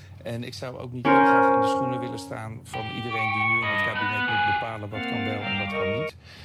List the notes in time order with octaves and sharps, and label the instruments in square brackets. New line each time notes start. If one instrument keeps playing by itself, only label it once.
[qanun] C#4 A#4 C5
[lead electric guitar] G4
[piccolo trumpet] C#6
[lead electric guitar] G2 [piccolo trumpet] D#5
[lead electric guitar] B3 [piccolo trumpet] F#6
[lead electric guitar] G4 G#4
[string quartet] A#3 C4 F5 F#5 A6
G3 F5 G5 A#5 D6 E6
A#4 D#5 C#6